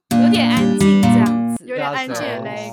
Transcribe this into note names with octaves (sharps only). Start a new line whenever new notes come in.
A#2 D4
A#2
G3
G3
A#2
A#2